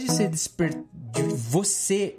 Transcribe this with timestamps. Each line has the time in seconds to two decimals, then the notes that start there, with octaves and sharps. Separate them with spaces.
0.09 E3 B3 D#4
0.61 E3 B3 D#4
1.14 E3 A3 E4 G#4 D#5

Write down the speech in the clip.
de ser desper... de você